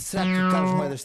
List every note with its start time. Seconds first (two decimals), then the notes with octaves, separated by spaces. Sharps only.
0.17 F#3